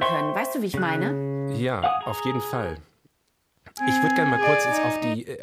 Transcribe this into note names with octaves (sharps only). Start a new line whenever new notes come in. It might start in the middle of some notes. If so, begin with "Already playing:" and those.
C5 E5 G5 C6 C#6
C#3 F#6
F5 F#5 G#5 D#6
G#4 A#5
C4 G#5
G#4 D5
D#4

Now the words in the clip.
können. Weißt du, wie ich meine? Ja, auf jeden Fall. Ich würde gerne mal kurz jetzt auf die,